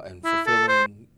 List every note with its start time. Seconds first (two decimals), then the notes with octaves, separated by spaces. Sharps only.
0.25 E4
0.47 A4
0.69 C5